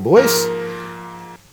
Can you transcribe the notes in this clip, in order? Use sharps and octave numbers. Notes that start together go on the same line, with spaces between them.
G#2 F3 A#3 A#4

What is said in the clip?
boys.